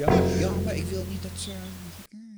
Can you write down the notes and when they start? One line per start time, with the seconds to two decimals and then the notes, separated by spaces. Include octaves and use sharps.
0.07 F1 F#2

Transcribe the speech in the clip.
Ja. ja, maar ik wil niet dat ze.